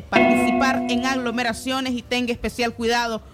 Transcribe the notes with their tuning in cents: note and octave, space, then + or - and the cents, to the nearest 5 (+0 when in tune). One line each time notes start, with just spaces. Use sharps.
B3 +0 F#4 -40 E5 +40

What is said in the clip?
participar en aglomeraciones y tenga especial cuidado